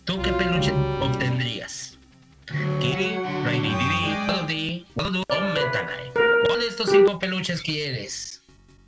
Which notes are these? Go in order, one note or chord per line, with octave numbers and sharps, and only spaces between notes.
B1 F#3 F4
C#2 D3 G3
F#1 G2
D2 F#3
F#5
D3 C6
F#2 G5 C#6 D#6
G#3 G#4 D5 G5
D5
B4
A#4
G4